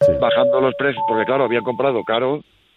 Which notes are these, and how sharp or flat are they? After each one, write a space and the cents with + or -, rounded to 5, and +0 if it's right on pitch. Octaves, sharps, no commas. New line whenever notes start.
C#5 +40
A5 +10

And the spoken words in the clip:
bajando los precios, porque claro, habían comprado caro,